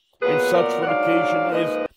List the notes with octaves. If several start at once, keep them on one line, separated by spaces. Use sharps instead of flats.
A#2 F#3 B3 G#4 B4
A#4 D5
F#5
G#2 F#3 D4 D5 F5
G#2 F3 A#3 B4 D#5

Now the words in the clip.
and such fornication as